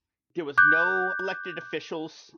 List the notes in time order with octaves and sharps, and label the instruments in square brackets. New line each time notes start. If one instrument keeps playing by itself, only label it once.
[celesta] D6 F#6 G6